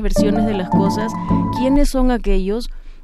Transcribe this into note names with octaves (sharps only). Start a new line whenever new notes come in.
A2 F#3 A3 D4 D5
F5
G#5
G#2 F3 A3 D4 A5
B5
B5
B5
G#1 G#2 F3 A3 C#4 B5
A5